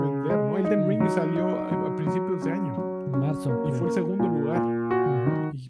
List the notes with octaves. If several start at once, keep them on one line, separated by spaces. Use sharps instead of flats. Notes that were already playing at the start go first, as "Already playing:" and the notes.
Already playing: C#3
G#3
D#4
F#3
D#4
F#3
F#3
C#4
F#3
C#4
A#3
A#3
A#2
A#2
F#4
D#3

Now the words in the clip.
vender, ¿no? Elden Ring salió a a principios de año En marzo. y creo. fue el segundo lugar. Y